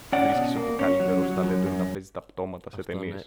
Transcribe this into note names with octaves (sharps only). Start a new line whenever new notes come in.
C#4 D5 F#5
B2
A#3
C#4
F#3
F#3
F#2
F#2